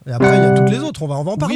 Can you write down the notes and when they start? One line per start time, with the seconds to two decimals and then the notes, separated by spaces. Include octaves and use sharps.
0.20 C3 G3 F#5